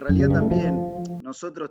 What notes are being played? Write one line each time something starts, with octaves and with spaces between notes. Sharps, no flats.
F#2
C#3
G2
A3
F3